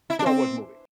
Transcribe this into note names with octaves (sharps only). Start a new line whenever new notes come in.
E4
D4
C4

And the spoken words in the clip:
Star Wars movie.